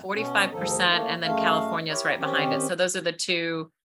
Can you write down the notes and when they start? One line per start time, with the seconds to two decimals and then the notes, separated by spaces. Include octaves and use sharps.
0.15 B2 B3 C#4
0.52 D2 G#2 D#3 F3 D#4 A4
0.90 A2 A3 A#3
1.24 F#2 G#3 A3 F5
1.89 E4 G4 A#4 C#5
2.19 D#3 C4 C#4 G4